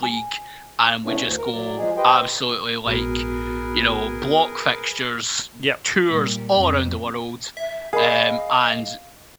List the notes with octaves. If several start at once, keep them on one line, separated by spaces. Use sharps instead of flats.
G#5
A2 C#3 B3 C#4 D4 E4
D2
A#4
F#3 D5
F3 G#3 G#4
G4 B4 C5 D#5 G5
A#1 G#2 B3 F#4 G#4 A#4 B4
A#2 G3
F2
E5
G#4 A#4 D#5 F5 B5